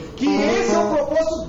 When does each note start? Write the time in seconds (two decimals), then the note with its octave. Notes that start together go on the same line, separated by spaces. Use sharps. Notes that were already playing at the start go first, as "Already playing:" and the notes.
0.26 G3
0.37 G#3
0.47 A#3
0.68 G#3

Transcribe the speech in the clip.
Que esse é o propósito